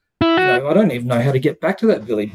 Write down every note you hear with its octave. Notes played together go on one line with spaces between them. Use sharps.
E4
F#4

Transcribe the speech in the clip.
You know, I don't even know how to get back to that village.